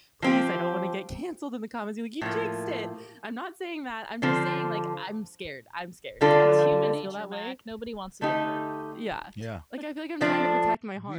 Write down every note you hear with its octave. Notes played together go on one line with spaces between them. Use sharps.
F3 C4 G4
A2 F3 A#3
D3 F3 C4
D3 G3 D4 F4 A4
D3 A3 D#4 G4
F3 A3 D4